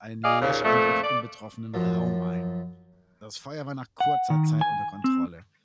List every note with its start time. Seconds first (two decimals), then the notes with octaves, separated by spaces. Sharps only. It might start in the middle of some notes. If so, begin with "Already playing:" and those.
0.24 G#4 D5 D#5 F5
0.41 D#2 A#2 C#3
0.64 F2 A#2 A3
1.04 D5
1.74 F#2 F3
4.00 F#5
4.30 D#3
4.61 G#5
5.04 C4